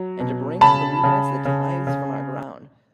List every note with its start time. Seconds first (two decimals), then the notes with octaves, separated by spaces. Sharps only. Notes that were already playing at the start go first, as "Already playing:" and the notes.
Already playing: F#3
0.20 B2
0.61 C#3 A5 B5
1.04 C#3
1.45 C#3
1.87 C#3